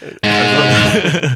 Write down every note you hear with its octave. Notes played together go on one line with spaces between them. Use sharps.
G#2 G#3